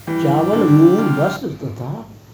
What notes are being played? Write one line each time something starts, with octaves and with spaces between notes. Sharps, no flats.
E3 G3
D4
D3
G3
D3 F4